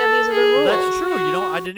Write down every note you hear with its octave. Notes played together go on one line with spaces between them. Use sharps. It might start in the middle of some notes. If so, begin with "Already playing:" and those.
Already playing: A4
G#4
F#4
F#4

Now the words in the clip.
of these other rules. Well, that's true. You know, I didn't